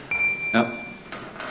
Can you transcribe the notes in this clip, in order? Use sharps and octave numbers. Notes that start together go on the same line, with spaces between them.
D7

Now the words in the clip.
ja.